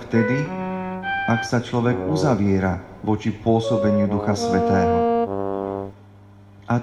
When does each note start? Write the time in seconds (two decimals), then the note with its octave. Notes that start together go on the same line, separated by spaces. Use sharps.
0.14 B4
0.49 F#3
1.05 G5
1.87 F#2
3.64 C#5
4.07 G#2
4.38 A#3
5.27 G2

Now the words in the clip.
vtedy, ak sa človek uzaviera voči pôsobeniu Ducha Svetého. A